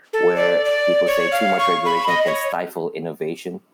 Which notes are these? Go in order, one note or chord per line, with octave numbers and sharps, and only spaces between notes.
A4
D5
D5
C#5
F5
C#6
B5
D#5
C#5